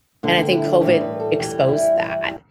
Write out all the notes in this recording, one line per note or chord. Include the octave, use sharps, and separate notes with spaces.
D2 D3 G3 D4
D4
E4
D5
A2 E3 G3 B4
B4
A4
E2 E3 G3 G4
E4
G2 E3 G3 E4